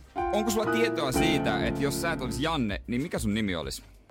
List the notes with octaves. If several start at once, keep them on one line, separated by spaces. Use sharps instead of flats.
F4 F#5 G5
A#2 A#3 E4 G#5 D#6 F#6
C#2 F3 A3 G5 D7 F#7